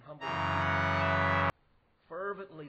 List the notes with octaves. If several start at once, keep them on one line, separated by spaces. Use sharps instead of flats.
F#2 C#3 E3 A#5
F#5
E5